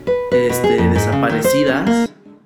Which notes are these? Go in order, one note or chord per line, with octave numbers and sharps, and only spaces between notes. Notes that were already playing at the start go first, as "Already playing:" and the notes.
B4
B4
B2
G#4
F2
G#2
C#3
D#3
C5
C#4
A#3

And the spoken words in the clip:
este, desaparecidas